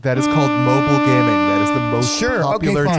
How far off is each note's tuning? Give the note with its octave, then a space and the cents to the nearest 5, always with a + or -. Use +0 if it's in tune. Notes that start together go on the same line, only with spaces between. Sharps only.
D4 +10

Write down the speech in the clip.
that is called mobile gaming. That is the most Sure, popular fine.